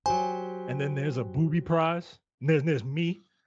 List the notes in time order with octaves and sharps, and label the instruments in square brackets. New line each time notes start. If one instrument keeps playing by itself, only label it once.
[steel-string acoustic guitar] F#3 G4 C5 [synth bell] G#5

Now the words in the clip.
and then there's a booby prize and then there's me.